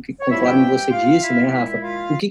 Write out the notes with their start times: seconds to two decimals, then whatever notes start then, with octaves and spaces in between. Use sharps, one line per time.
0.20 C#5
0.30 G2 F3 G#3 E4 E5
0.45 G4 G5
0.90 F4 F5
1.22 E4 E5
1.51 A#2 G#3
1.82 F4 F5